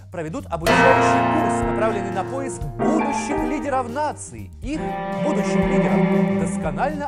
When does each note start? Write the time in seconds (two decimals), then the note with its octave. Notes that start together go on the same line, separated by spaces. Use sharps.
0.66 F2 A#2 F3 A#3 E5
2.79 A3 B3 D#4 G4 F5 F#5
2.99 G#5 A5 D7
3.31 D#4 G4
4.72 F3 G3